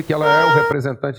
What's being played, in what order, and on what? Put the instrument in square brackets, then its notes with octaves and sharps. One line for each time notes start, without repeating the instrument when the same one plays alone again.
[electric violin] A#4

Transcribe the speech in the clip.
e que ela é o representante